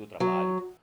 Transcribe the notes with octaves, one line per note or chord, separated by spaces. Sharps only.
F#3